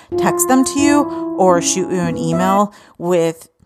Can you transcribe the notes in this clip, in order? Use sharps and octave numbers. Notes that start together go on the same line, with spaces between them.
F4
E4
C#4
B3
E5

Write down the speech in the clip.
text them to you or shoot you an email with